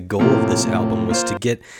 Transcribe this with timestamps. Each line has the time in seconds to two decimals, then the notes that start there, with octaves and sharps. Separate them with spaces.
0.19 A2 C3 F3 A#3
0.64 A2
1.09 A#3 F4 C5